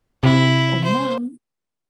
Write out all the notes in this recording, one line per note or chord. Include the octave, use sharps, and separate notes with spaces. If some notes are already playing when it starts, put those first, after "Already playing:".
C3 E4
C5